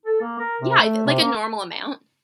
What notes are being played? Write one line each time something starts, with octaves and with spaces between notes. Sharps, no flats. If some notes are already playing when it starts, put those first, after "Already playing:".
A4
A#3
A#4
C3
A3
C3
A#3